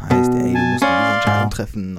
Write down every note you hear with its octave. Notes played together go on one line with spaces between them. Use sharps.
B2
G#5 A5
C#4 D5 F5 C6
G#2